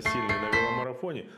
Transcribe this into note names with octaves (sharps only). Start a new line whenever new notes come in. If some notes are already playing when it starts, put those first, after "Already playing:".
A3 C7
A3 C7
C5 B6